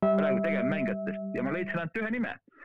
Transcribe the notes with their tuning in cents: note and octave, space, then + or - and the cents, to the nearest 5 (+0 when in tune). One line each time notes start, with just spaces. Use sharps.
G3 +0 E5 -25